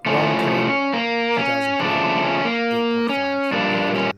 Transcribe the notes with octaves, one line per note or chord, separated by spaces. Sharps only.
A2 F3 A3 C#4
A#3
C#4
C#3 F3 A3 D4
C#4
A#3
C#4
A#2 G3 A#3 D4
C#4